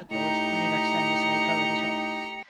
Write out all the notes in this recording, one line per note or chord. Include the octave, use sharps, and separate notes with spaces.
A2 D#4 G4 A#5 C#7